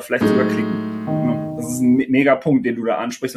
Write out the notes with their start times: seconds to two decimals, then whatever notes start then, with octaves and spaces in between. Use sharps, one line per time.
0.21 A2 F#3 G#3 D#4
1.07 D#3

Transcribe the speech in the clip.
vielleicht sogar klicken. Ne? Das ist ein mega Punkt, den du da ansprichst.